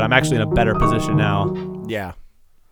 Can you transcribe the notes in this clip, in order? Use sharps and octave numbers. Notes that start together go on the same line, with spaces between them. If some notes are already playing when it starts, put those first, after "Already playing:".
Already playing: D#2
D#3
F#3
D#6
D#3 C#6
D#2
F#3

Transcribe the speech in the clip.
I'm actually in a better position now. yeah.